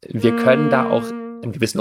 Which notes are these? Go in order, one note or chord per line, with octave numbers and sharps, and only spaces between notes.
A#3